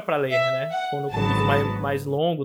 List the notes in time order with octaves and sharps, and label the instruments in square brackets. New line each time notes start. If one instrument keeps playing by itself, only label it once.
[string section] E5
F#5
G#1 G#2 F#3 B3 A5